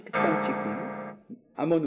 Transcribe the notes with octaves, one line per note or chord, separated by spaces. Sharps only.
D2 G#2 D3 F3 A#3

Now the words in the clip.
קטנצ'יקים, עמון